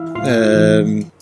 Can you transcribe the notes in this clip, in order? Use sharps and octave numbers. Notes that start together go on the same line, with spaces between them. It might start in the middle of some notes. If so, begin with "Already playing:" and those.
Already playing: E3 E4 E5 F5
A2 F4 F5
E3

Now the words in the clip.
Ehm, en